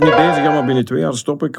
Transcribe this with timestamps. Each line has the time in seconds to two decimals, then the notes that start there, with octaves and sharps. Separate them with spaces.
0.02 B4
0.07 C#5
0.12 F5
0.18 G5